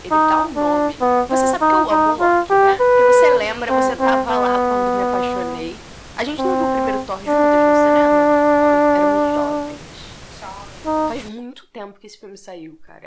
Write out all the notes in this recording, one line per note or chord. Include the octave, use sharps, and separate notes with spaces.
D#4
D4
B3
C4
D#4
D#4
F4
G4
B4
C4
C4
B3
C4
D4
D#4